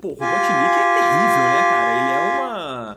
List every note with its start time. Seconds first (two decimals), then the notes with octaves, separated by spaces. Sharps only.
0.21 F4 G4 G#5